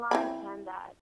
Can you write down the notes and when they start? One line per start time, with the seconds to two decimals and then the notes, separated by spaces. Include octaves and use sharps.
0.11 E3 C4 B5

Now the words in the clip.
lie and pretend that